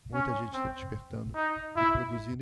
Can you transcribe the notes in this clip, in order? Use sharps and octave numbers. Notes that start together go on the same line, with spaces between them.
C#4
C4
D#4
E4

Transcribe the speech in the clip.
Muita gente está despertando e produzindo.